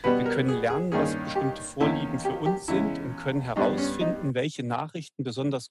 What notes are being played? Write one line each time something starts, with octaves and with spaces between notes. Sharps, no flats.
B2 G3 B3 B4
A#4
G#4
G#4
G2 D#3 A#3 C#4 G#4
G4
E2 D#3 A#3 C#4 E4
G4
G4
E2 C#3 G#3 C#4 E4
G2 G3 B3 D#4
C#4
D#4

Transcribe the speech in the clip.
wir können lernen, was bestimmte Vorlieben für uns sind und können herausfinden, welche Nachrichten besonders